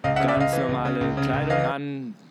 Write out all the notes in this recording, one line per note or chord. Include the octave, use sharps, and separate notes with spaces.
C#2 D#5 F5
E5 F#5
C#3
D5 E5
C#2 D#5 F5
E3
C#2
C#3
C#2
C#3
C#2
E3 D#5 F5